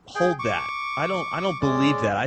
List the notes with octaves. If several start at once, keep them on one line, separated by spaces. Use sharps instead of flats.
G#4 G5
C#6 D6
G#3 C#4 D5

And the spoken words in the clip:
hold that. I don't I don't believe that. I